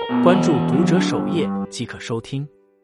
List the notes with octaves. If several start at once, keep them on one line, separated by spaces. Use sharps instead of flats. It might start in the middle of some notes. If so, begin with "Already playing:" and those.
Already playing: A#4
B2
E2 F#4
E2
F#3
D3
G2
G2